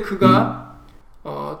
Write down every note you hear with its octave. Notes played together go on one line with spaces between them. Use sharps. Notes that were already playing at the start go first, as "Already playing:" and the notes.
B2 G3 D4